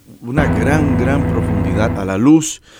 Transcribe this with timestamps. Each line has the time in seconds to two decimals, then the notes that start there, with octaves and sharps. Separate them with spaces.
0.38 G#1 E2